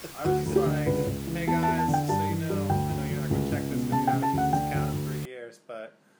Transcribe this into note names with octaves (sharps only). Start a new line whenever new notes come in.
D2 F#4
D2
G4
D3
C#2 B4
C#2
E3
E2 A5
A5
E2
A5
D3
G5
G2 A5
E3
G2
D2 G5
D2
D2
C#2
C#2
B2
C#3 A5
G5
C#3
A5
D2 F#5
D3 G5
D2
D2